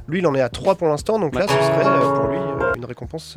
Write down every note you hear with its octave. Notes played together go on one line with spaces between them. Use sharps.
A2 C#3 E3 E5 A#5 B5
C#4 C#5
A#4 C5 F5